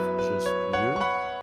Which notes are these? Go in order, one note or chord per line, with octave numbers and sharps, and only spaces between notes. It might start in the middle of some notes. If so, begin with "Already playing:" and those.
Already playing: F#2 F#3 B3 E4 B4 E5
B4
C#5
C#5 F#5
C#6
F#5 B5